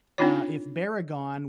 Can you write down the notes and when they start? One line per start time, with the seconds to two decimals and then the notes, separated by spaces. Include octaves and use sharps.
0.18 C4 D4 D#4 F4 C#5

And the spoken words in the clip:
uh, if Baragon